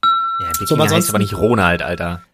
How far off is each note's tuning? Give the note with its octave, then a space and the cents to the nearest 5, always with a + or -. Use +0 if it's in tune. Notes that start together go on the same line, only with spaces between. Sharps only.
E6 +35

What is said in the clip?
Ja, Wikinger aber heißt aber nicht Ronald, Alter.